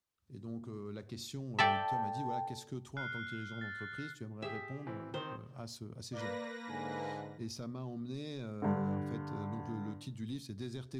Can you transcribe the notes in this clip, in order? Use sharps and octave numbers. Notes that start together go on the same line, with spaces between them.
A4 D5 E5 G5 A5
F6 F#6 C7
A6
G4 G#4 E5
E3 C4
D#3 C4 C5
A#3 B4 D5 A#6
G#2 D3 G#5
G2 D3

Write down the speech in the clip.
Et donc euh, la question, euh, l'éditeur m'a dit voilà, qu'est-ce que toi, en tant que dirigeant d'entreprise, tu aimerais répondre euh, à, ce, à ces jeunes? Et ça m'a emmené, euh, en fait, euh, donc le, titre du livre, c'est Déserter